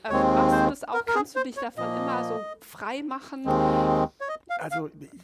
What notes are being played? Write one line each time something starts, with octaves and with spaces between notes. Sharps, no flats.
D#2 D#3 G#3 C4 C#5
C5
A#4
A#4
G#4
C5
C#5
A#2 F3 A#3 D#5
D#2 D#3 G#3 C4
C#5
D#5
F5
F5